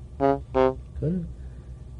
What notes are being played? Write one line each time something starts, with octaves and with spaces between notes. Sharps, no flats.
C#3
C3